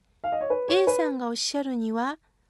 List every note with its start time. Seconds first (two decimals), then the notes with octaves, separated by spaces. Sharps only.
0.24 F5
0.32 D#5
0.41 C#5
0.50 B4
0.69 C#5
0.87 B4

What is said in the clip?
A さんがおっしゃるには